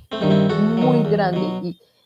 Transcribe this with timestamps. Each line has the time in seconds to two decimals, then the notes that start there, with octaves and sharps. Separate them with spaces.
0.12 A3 C4
0.21 G2 D#3
0.30 C4 E4
0.49 E2 F#4 A4
0.77 D#3 F#3
1.05 E2
1.33 B2 F#3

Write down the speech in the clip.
y muy grande y